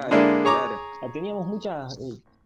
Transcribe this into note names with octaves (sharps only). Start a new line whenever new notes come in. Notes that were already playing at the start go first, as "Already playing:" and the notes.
D3 G#3 A#3 D4 E4
G#4 C#5 A#5 D6